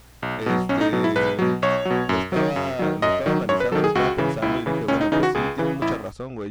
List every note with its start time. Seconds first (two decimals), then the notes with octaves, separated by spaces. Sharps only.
0.22 B1
0.46 B2 F#3
0.69 B1 C#4
0.81 D#4
0.93 B2 F#3
1.04 E4
1.16 B1 B4
1.39 B2 F#3
1.62 B1 C#5
1.85 F#3
1.90 B2
2.09 F#2
2.32 D#3 F#3
2.56 F#2
2.79 D#3 F#3
3.02 F#2 D#5
3.26 D#3 F#3
3.49 F#2 C#5
3.60 B4
3.72 F#3 A4
3.75 D#3
3.84 G#4
3.95 C#2 F#4
4.18 C#3 E3
4.42 C#2 E4
4.66 C#3 E3
4.88 C#2 C#4
5.01 D#4
5.12 C#3 E3 D#4
5.23 F#4
5.35 C#2 G#4
5.58 C#3 E3
5.82 A1 E4